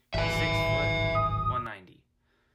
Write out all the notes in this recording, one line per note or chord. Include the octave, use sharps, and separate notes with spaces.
D1 G#1 E5 G#5
D#6